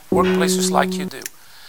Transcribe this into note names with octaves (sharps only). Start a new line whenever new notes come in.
F#3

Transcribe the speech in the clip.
workplaces like you do?